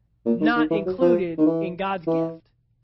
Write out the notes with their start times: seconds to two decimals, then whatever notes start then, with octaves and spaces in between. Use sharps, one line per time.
0.26 A#2
0.40 D#3
0.56 D#3
0.71 E3
0.86 F#3
1.01 F3
1.38 D#3
1.46 E3
2.07 E3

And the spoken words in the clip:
not included in God's gift.